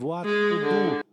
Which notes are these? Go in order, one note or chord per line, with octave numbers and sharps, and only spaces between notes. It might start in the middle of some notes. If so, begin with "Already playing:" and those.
G#3
D3